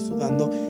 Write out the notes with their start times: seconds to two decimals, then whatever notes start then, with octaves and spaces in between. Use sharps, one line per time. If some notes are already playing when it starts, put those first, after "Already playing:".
Already playing: G3 A3
0.11 A#3
0.29 D4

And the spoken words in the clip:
sudando.